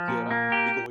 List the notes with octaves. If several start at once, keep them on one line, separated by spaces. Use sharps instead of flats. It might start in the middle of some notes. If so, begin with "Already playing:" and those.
Already playing: F3
A#2
A#3
G4